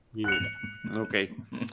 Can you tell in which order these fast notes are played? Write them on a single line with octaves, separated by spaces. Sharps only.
F#6 C#7 F7